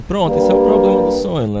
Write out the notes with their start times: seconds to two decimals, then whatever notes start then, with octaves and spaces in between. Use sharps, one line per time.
0.23 G3 A#3 D4 G4 B4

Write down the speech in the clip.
Pronto, isso é o problema do sonho, né?